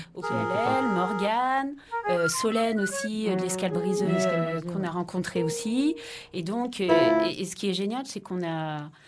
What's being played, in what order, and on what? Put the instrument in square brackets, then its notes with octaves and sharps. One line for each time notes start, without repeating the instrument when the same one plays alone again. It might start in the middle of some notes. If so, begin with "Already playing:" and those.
[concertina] G#4 A#4
[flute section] A#4
G#4
F6
C6
E6
E5
F#6
C#5
[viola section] F#3
G#4
E5
[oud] A#4
[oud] D2 F4 B4 [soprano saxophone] E4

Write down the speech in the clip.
au PLL, Morgane, euh, Solène aussi euh, de l'escale briseux euh, qu'on ouais. a rencontré aussi. Et donc, euh, et, et ce qui est génial, c'est qu'on a,